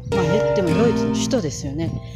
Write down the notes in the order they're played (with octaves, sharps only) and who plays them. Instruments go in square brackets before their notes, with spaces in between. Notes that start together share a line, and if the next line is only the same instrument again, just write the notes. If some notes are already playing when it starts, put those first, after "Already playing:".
[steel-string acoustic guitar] C#3 D4 [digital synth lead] A#4
[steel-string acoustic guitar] C3 F3 A3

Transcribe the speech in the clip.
まあ言ってもドイツの首都ですよね。